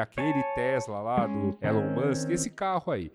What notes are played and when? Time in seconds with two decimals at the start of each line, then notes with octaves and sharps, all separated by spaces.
0.18 C#5 G#5 A5
1.17 G#3 C#4
1.64 D#3 C4 C#4